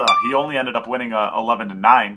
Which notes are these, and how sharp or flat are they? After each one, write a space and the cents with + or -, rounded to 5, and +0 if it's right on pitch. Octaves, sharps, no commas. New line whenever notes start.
D6 +0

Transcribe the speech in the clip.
he only ended up winning uh, eleven to nine.